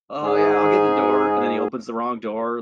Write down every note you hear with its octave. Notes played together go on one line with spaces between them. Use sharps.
G#2 G#4